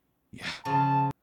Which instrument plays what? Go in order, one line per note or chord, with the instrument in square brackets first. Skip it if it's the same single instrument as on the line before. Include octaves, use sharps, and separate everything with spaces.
[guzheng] C#3 F3 F4 [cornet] A5